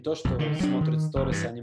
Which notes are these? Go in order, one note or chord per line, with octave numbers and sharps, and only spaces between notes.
B1 F2
D3 D#3
F#3 D4
D#3
F1
G2 E3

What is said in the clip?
то что смотрят сторис, они,